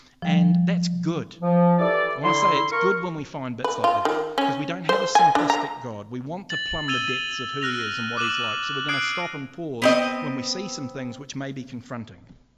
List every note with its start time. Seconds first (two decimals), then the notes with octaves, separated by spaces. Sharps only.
0.22 F3 G3
1.41 F3
1.79 E3 E4 G4 A4 D5
2.23 D3 E4 C6
2.71 A#4 C#6
3.64 B4
3.84 F4
4.05 D#3
4.38 C#4
4.89 C5
5.15 G#5
5.35 D4
5.50 A#5
6.50 A6 F#7
6.88 E6 G#6 A6 D#7 F7 G7
7.61 F6 F#6 A#6 F7
8.17 D6 F#6 D#7 E7 F#7
8.89 D#6 F#6 G#6 C7 D7
9.82 B3 C4 D#5